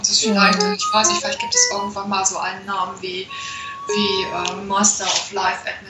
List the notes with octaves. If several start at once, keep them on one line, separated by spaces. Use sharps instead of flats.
A4
D#6
G#4
D#6
F4
C#5
A#5
B4
B5
C#6
G#4 A#5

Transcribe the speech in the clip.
Das ist vielleicht, mhm. ich weiß nicht, vielleicht gibt es irgendwann mal so einen Namen wie wie äh, Master of Life